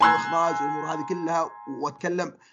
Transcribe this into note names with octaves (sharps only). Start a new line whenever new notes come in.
G#5 A#5 C6 E6 F#6 G#6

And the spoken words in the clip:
الإخراج الأمور هذه كلها. وأتكلم